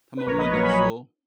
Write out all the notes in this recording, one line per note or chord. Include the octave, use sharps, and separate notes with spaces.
B4
A#1 A#4 C#5
B4 D#5
A#2 F#3 A#4 C#5
G#5 B5